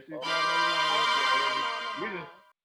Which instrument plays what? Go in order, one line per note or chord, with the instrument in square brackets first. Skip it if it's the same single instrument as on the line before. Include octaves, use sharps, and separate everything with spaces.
[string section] D#5 B5 C6 D6 F6 G6